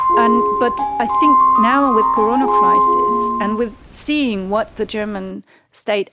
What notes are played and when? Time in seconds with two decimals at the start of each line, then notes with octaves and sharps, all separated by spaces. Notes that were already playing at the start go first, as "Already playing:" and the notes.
Already playing: C6
0.09 F4 G#4
0.32 C#4
0.56 G4
0.78 C#4 G#5
1.01 G4
1.09 C6
1.25 C4 C6
1.40 C#6
1.48 G4
1.55 D#6
1.71 C4 C#6
1.86 C6
1.94 G4
2.02 A#5
2.16 C4 G#5
2.32 G#5
2.40 F4 G#4
2.48 C6
2.63 C4 C6
2.86 F4 G#4
3.09 A#3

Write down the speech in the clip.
and but I think now with Corona crisis and with seeing what the German state